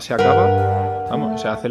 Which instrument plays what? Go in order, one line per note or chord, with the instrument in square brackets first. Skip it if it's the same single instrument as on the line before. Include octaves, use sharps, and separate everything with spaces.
[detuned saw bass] G2 [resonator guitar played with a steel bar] A#4 B4 [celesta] F#5
[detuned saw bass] A3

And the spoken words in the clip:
se acaba, vamos, o sea, haces